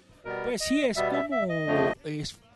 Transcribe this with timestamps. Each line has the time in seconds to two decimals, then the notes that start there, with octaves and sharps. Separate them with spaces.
0.25 B2 G3 B3 A#4
0.61 D#5
0.96 B2 G3 B3 E5
1.13 E5
1.31 E5
1.49 D#5
1.66 F2 D3 F3 A3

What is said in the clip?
Pues sí, es como es,